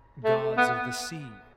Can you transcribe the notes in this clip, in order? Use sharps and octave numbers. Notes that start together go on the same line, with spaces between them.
A3
B3